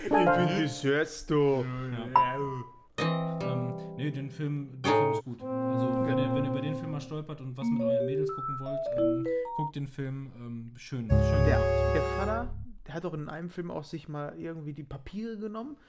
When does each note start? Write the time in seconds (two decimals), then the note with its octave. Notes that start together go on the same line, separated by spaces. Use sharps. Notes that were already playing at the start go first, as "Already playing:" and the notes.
0.11 D4 A4 G#5
0.27 C5 F5
2.16 B5
2.98 E3 C4 D#5
3.40 G3
4.84 A2 D#4 G#4 C#5 G5
5.44 A#2 C4
7.62 A#3
7.79 C#5
8.00 G4
8.29 E6
8.66 E5
8.86 D5
8.98 E4
9.26 B4
9.45 A#5
11.10 C#2 G#2 F#3 G#4 C#5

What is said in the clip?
Ich bin das Hörst-du. ähm, nee, den Film, der Film ist gut. Also wenn, ihr, wenn ihr über den Film mal stolpert und was mit euren Mädels gucken wollt, ähm, guckt den Film. Ähm, schön, schön der, gemacht. der Vater, der hat doch in einem Film auch sich mal irgendwie die Papiere genommen,